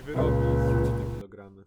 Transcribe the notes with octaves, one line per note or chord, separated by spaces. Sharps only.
C#2 A#2